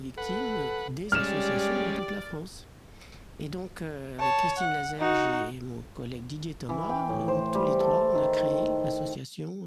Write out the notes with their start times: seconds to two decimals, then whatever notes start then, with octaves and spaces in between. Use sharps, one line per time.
0.18 A4 B4 F#5
1.12 G3 G#3 C#4 G4 D5 F6 E7
4.19 C#5 A5
4.59 F#5
4.99 D#4 F#4
6.69 E3
6.89 G5
7.09 A2
7.28 C5
7.55 G3
7.80 A4
8.15 D#3